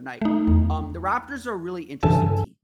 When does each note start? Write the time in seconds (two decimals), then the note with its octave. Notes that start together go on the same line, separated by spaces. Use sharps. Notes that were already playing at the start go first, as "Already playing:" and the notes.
0.21 A3 D#4
0.47 E2
2.03 G2 C#3 E3 A4 G#5 A5